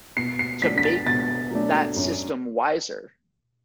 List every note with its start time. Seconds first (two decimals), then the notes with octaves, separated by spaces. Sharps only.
0.17 B2 C7
0.39 C7
0.62 F#3 A3 D4 B6
0.78 B6
0.84 A6
1.06 B2 A6
1.51 F#3 A3 D4
1.96 F#2